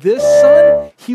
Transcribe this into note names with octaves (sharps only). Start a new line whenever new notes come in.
D2 D5